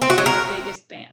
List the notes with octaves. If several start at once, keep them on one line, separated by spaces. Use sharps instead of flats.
C4
F#4
F#3
A#4